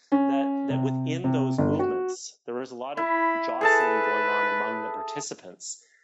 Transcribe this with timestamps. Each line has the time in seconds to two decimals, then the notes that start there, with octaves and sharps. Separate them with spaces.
0.12 C#4
0.70 C3
1.24 C3
1.58 G1
1.79 F#4
2.97 E4 B5
3.61 G#4 A4 B4 A5